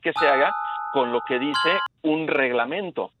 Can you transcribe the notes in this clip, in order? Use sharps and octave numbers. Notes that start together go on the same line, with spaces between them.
G#5 A5 D#6 E6 F#6
C6 F6 G#6 F#7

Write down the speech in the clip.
que se haga con lo que dice un reglamento.